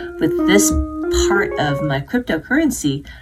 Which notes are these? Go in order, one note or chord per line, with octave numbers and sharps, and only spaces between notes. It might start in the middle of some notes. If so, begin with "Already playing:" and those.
Already playing: F4
D#4
F4
F4
G#4
C#5
C#5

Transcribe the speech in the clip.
with this part of my cryptocurrency,